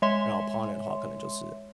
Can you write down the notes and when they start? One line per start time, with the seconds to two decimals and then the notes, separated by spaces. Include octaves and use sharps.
0.02 G#3 C#5 E5 C6